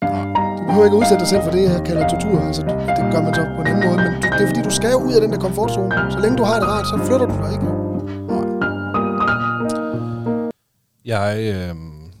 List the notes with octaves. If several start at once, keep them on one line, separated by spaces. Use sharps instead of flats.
G2 F5
G3 D#4 A#5
G2 G5
G3 D#4 F5
F1 D#5
D#2 D#3
D#5
F1 F5
D#2 D#3
C2 D#5
F5
A#2 G3 D#4
C2 G6
A#2 G3 D#4 A#6
A#6
C2 G6
A#6
C3 D#3 G6
C2
C3 D#3
C2
A#2 A#3 F4
G6
C2 F6
A#2 A#3 F4
F6
G1 D#6
G2 F3 D#4
G1
G2 F3 D#4
G2
G3 A#3 F4
G2 F6
G3 A#3 F4 D#6
D#6
A#2 F6
A#3 D#4
A#2
A#3 D#4